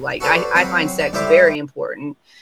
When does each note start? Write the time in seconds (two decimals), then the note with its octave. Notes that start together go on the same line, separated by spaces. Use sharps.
0.20 F#4 A4 B4 C5 D5
0.55 F#3 C4 F5 B5
1.00 D5
1.13 A2 G3 C5 E5 D6